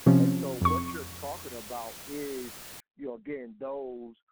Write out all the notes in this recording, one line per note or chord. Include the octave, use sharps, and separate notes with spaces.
C3 F3 C#4
F2 C#6